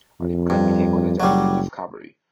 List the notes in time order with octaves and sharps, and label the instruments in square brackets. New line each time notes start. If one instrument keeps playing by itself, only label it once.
[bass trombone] F2
[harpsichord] G2
[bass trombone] F#1 [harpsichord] F#3 G3